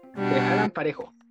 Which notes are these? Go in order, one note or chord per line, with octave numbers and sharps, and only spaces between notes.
B2 G3 D4 F#4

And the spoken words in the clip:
se jalan parejo.